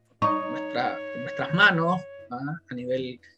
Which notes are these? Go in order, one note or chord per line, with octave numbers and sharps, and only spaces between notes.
D#4 C#5 C#6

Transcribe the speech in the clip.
con nuestras manos ¿ah? a nivel